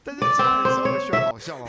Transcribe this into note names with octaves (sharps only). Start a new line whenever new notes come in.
D5
C4
C5
C#5
E5